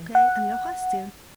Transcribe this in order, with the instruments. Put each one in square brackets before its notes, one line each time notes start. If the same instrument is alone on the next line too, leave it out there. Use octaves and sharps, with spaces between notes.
[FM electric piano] F#5